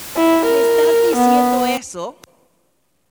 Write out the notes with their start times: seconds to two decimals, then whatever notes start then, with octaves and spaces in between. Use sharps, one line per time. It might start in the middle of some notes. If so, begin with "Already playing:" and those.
0.16 E4
0.45 A#4
1.15 B3